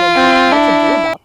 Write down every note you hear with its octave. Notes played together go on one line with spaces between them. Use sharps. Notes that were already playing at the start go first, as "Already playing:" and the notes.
Already playing: F4
C4
D4 E4